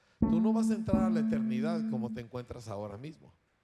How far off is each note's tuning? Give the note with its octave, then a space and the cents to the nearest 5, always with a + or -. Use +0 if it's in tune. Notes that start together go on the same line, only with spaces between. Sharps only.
A3 +15
A3 +5